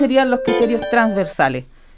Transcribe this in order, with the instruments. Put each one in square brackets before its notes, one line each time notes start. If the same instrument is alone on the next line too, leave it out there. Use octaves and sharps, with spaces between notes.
[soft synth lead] C5
[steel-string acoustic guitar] B3 F4 A4
D4
[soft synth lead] D5 [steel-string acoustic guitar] G5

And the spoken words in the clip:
serían los criterios transversales.